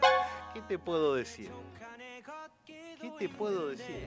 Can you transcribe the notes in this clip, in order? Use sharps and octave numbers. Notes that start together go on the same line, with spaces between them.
C5 F#5 G#5 C#6 A6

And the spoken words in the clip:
¿qué te puedo decir? ¿Qué te puedo decir?